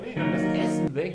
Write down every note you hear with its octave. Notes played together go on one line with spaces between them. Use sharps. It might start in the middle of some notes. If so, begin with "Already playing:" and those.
D#3 F#3 A#3 D#4 A#4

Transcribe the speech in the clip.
Nee, dann das ist es- Essen weg.